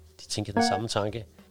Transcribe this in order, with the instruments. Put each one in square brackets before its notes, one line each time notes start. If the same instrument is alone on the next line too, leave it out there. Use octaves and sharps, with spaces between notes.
[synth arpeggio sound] A#3 [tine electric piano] F#5 G#6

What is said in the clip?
De tænkte den samme tanke,